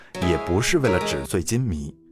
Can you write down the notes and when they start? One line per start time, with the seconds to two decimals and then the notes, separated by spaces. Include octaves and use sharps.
0.15 F#3
0.21 G#3 E4 G#4 C#5 E5
0.84 F#3 A#4 C#5 E5
1.01 G#3